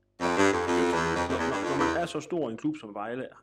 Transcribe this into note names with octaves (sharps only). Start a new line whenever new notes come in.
F2
G2
F2
F2
E2
F2
F2
E2
G2
F2
E2